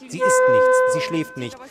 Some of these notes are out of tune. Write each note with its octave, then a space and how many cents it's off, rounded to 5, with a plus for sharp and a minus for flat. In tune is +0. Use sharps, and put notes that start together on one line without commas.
C5 -40